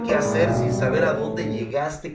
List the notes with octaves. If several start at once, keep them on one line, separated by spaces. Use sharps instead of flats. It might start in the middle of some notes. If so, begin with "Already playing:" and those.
Already playing: A#3
G#3 D5
A2
B1
B2
C2
B2
C5
A3 C#5
A3
A2
G#3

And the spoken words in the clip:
qué hacer, sin saber a dónde llegaste,